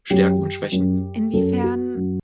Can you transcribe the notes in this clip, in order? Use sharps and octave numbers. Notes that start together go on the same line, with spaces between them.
F#2 F#3 G4
F#2 F#3
F#2 F#3 A4
F#4
F#2 F#3